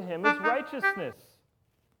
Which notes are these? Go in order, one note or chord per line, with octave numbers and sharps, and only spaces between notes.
D4
D#4
G4